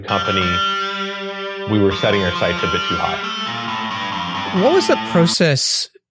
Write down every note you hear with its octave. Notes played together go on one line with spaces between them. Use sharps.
G3
G3
G3
F3
F3
F3
G3
A3
A#2
A2
G2
F2
G2
A2